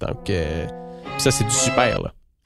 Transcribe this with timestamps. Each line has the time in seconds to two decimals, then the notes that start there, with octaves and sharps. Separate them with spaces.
0.12 F3 B3 F4
1.05 C#3 G#4
1.55 C4 C5 E5 B5 E6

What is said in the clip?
Donc, euh, ça, c'est du super, là.